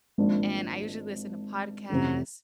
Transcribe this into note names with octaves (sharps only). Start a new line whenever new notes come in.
G#1 G#2 F3 A#3 D4
F2 C3 E3 A3 C#4